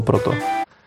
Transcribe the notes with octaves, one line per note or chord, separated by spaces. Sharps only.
B4
D4
E4 G5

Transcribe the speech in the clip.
proto.